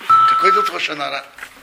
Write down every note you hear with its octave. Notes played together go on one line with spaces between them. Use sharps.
E6